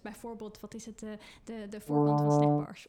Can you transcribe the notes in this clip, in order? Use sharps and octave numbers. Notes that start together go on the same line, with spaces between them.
D3